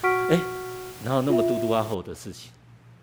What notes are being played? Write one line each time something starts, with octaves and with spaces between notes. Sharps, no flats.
F#4 F#5 C#6 F6 B6 D7
F4 E5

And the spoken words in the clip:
哎，然后那么嘟嘟啊后的事情，